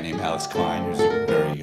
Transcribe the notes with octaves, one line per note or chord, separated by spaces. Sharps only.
G#4
D2 G4
D3 F3 A3 C4 A4
D2
A4
A#4
D3 F3 A3 C4 A#4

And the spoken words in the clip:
named Alex Klein, who's a very